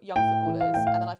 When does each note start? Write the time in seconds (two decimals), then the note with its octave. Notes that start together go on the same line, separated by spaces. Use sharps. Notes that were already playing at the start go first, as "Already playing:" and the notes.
0.16 A2 G5
0.45 E3
0.61 F5
0.74 A2 G5
0.87 F5